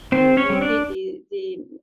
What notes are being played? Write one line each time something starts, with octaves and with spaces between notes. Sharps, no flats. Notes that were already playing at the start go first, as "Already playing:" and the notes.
D#3 C4 C5
C#4 C#5
G3 C4
D4 D5